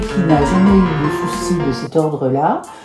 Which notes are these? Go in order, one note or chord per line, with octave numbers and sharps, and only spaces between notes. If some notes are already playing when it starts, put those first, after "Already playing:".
Already playing: A3
C#3
A#3 B5
A#5
A#2
C6
A#3 B5
C2
F3 C6
A#3
F3
A#3